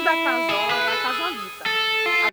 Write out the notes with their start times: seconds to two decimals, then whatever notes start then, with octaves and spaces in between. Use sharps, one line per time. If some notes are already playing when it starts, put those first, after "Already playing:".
Already playing: E4
0.49 G#4
0.69 B4
0.88 A4
1.07 G#4
1.66 A4
2.06 F4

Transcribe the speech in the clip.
da Casola, é a Casolita. A